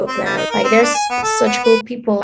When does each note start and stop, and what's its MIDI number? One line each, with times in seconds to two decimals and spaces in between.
0.07 0.19 60
0.25 0.33 55
0.37 0.48 63
0.50 0.60 70
0.64 0.78 60
0.82 0.92 62
0.94 1.05 80
1.09 1.18 59
1.23 1.45 69
1.45 1.64 59
1.64 1.79 71